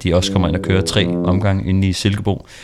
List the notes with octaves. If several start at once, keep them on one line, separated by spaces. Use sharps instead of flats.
G2
E2
F2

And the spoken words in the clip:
de også kommer ind og kører tre omgange inde i Silkeborg,